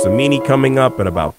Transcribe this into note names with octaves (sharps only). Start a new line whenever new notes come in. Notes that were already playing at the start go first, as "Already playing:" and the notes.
Already playing: F3 G#3 E4 C#5
F5
A#3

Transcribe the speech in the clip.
Cimini coming up in about